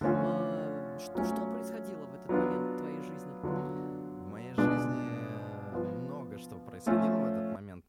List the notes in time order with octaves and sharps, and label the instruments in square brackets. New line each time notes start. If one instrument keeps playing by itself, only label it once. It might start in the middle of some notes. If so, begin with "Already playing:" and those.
[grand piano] D3 F3 A3 C#4 F4
F#3 A3 C#4 F4
F#3 B3 D4 F4
D3 F#3 B3 D4 F4
B2 G#3 D4 F4
F3 B3 F4
F3 A3 C#4 F4